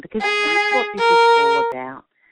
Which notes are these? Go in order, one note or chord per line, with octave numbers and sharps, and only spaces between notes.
G#4
A#4